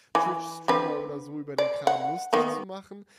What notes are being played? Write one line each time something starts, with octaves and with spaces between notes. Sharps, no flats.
E3
D3 C4 B4
D5
F#5
D#3 A#3 B3